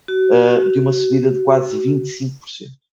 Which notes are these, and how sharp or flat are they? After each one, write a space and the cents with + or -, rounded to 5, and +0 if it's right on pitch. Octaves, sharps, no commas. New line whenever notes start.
F#4 +30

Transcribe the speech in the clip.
uh, de uma subida de quase 25%.